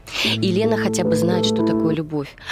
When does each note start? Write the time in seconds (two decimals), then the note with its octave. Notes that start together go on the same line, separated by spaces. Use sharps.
0.24 A2
0.64 A3 A4
1.05 A2 B4
1.32 A4
1.45 A3
1.59 E4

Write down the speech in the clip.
И Лена хотя бы знает, что такое любовь.